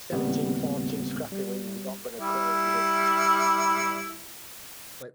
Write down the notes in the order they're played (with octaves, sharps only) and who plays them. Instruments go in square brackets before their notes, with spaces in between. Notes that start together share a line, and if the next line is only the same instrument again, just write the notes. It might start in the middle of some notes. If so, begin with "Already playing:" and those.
[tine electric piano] D#2 A2 C#3 G3 B3 C4
G3
[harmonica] G3 E4